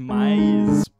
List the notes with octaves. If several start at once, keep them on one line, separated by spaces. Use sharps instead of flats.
G#3
D#4
D3